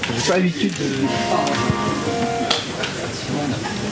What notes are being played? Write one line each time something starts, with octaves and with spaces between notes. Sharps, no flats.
G#3 F4 G#4 F5 A#5
C#6 D6
A#4 F5 F#5